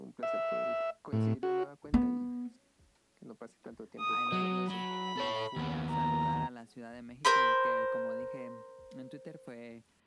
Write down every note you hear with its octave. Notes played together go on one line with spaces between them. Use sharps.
E5
A2
F#4
B3
D#6
F#3
F#3 B5
A4 C#5
D#2 B3
A#5
A#4 C5 B5